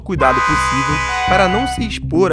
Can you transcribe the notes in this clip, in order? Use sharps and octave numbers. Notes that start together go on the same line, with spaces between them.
G#3 B4 C6 D#6 G6
F#5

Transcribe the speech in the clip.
cuidado possível para não se expor